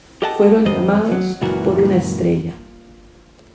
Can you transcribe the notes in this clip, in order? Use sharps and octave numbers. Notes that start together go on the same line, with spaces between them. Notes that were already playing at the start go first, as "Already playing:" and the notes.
G4 A4 D#5 F#5 G5 A5
F2 D#3 C5 D#5
F#3
C#2 F#2 A#2 E3 F#4 A#4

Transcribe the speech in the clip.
fueron llamados por una estrella.